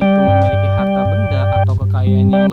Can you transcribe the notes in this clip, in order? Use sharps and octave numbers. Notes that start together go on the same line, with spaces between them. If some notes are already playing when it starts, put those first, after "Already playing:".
G3 D5 G5
G2
G2
G3
G2
G2
G2
G2
G3
D5 G5